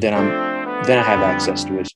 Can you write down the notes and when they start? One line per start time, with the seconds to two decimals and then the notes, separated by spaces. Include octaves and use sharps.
0.15 F3 A3 C4 D4 A4 C5
0.66 B3
1.16 F2 D3 G3 D4 G4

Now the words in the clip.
then I'm then I have access to it.